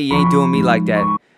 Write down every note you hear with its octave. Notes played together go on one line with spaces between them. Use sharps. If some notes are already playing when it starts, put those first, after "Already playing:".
F3 B5 C#6
G#2
B5 C#6